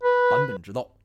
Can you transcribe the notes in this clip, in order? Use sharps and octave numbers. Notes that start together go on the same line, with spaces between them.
B4